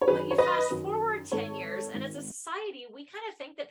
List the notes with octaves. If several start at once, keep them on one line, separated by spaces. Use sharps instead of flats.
C#5
F#2 D#3 F#3 G#4 B4
C#5
B4 D#5
F#2 D#3 F#3
G#1 G#2 D#3 A4 C#5
G#1 G#2 D#3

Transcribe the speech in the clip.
But you fast forward 10 years and as a society we kind of think that